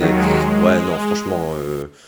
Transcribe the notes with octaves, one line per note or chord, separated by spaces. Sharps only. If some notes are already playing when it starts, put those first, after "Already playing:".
Already playing: D#2 D#3 F#3
G#3